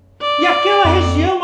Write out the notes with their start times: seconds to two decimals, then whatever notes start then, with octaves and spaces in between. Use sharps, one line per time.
0.22 D5
0.85 F2